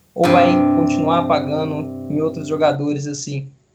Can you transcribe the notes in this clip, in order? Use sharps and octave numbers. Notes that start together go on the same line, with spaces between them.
G2 C3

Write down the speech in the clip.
Ou vai continuar pagando em outros jogadores assim?